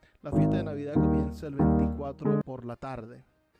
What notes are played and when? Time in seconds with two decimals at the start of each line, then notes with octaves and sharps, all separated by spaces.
0.32 G#1 G#2 D#3
0.95 D#2 D#3 G3
1.59 D#2 D#3 G3
2.24 D3 G#3